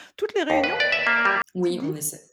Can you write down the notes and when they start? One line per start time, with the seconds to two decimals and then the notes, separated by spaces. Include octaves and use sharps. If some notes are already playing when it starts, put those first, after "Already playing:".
0.50 D#2
0.64 B4
0.80 D5
0.92 E5
1.07 A#3
1.25 G3